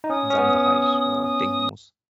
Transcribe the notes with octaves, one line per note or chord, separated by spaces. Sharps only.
D#4
C#4 D#6
C#4
B3
D#6